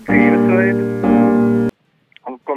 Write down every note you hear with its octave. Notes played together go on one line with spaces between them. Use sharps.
A#2 G3 D4
A#2 G3 D4